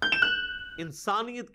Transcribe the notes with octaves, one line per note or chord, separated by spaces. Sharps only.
G6
E7
F#6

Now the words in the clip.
انسانیت